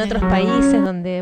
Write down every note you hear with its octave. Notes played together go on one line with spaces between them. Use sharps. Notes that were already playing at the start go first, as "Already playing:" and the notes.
F#3
C#4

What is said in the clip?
en otros países donde,